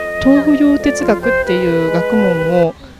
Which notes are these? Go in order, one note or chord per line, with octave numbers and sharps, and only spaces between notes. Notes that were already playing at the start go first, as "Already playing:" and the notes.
Already playing: F2 D#5
F3
C3
G#3
F2 D5
F3 F4
C3 C5
C2 B4
C2
G#3
B2
C2